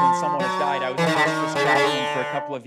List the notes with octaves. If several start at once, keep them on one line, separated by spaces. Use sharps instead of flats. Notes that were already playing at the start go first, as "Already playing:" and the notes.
Already playing: F3
F#3
E3
D#3
D3
D#3
C#3
D3
C#3
D3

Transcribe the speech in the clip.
when someone has died. I was a hospice chaplain for a couple of